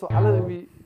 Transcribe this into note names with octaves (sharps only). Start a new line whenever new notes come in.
A2